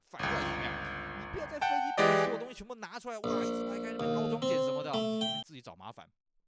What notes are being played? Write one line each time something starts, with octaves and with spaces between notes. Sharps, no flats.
G1 C#2
F#5 G5 A5
E3 G#3 G4 D5 D#5
A#1
D#2
C4
A3
G5